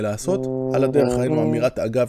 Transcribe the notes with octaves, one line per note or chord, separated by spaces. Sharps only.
C3
B2
D#3